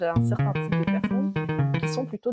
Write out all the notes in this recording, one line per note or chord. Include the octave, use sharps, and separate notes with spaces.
A#2
C#3
D#3
E3
G3
G#3
G3
D#3
D#3
C#3
E3
D#3